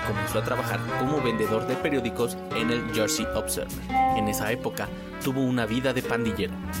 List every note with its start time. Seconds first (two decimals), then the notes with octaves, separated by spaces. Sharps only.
0.02 A#2
0.30 A#2
0.59 A#2
0.88 C3
1.17 D3
1.45 F#3
2.51 D3
2.60 D#3
2.88 D#3
3.18 F#3
3.89 C4
6.04 A#3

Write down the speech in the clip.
comenzó a trabajar como vendedor de periódicos en el Jersey Observer. En esa época tuvo una vida de pandillero,